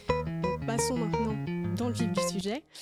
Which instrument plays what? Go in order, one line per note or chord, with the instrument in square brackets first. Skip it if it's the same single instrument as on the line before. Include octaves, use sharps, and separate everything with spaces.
[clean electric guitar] D#2 B4
E3
D#2 B4
C#3
D#2 A#4
E3
D#2 A#4
C#3
F3
G#2
G#2
F3
F3 C5